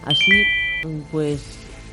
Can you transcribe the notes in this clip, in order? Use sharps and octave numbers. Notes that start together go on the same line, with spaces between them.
G7
D7
B6